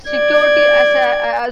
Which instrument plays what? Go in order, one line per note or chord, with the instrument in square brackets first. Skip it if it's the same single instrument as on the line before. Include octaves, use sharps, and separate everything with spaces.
[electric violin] D5 G#6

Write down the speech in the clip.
security as uh,